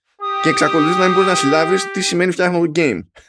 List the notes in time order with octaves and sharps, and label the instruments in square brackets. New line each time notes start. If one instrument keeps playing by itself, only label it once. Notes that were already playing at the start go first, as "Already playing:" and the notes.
[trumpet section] G4 [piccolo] D#6